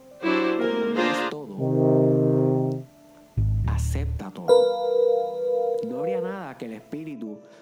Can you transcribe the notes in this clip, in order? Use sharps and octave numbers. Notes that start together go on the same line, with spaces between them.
F#3 D4 E4 F#4 G4 C5
A#3 C4 A#4
D4 F4 G#4 C5 A#5
C3 D#3
G#1
D1
A#4 B4 F5